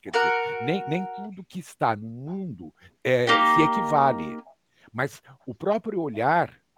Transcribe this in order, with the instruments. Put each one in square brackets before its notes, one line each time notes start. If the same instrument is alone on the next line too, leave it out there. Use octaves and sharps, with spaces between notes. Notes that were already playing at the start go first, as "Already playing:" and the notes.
[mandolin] F#4 A#4 F#5
A#3 D#4 G4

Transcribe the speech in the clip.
Quer dizer, nem, nem tudo que está no mundo é, se equivale. Mas o próprio olhar,